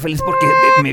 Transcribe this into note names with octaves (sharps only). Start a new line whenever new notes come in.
C5